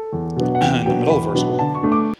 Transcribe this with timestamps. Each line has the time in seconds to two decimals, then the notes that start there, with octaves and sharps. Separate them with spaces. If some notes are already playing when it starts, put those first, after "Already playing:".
Already playing: A4
0.13 E2
0.36 B2 F#3 B3 D4
0.55 F#5
0.61 E2 G5
0.85 B2 F#3 B3 D4 G5
1.10 E2 B5
1.34 B2 F#3 B3 D4
1.59 D3 A5
1.75 C#6
1.83 A3 D4
1.92 D6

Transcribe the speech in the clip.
in the middle of verse 1,